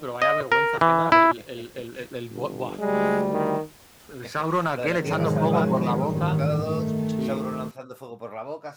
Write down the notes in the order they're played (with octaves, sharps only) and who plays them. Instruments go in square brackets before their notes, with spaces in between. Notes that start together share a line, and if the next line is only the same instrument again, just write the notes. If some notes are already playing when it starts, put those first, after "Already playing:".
[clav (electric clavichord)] D#5
A#4
E3
E4
[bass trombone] G1
[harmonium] D2 G3 [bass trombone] G#3
[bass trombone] D#3
[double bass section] G#2 B2 D#3 F3 F#3 G#3
A1 G2 D#3
D#3 A3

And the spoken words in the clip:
Pero vaya vergüenza ajena el, el, el, el, el- buah, buah. El Sauron de aquel echando fuego por la boca. Sí. Sauron lanzando fuego por la boca.